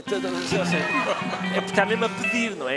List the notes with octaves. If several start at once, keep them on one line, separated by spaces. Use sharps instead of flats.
C4
F3
D#5
F#3
G4
F#3
G3
E5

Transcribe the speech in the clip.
é porque está mesmo a pedir, não é?